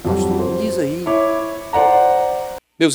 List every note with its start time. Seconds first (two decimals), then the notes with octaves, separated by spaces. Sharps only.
0.05 F2 F#3 G3
0.39 C5
1.06 E4 C#5 D6
1.73 C5 D5 F#5 A#5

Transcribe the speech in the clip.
pastor? Me diz aí. Meus